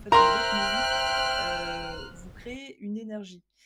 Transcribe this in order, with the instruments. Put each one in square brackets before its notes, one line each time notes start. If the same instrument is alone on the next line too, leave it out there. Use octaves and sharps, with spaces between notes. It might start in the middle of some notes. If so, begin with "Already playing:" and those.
[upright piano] A#4 C6 [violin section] C5 F6 F#6 [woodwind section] E5 G5 [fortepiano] A#5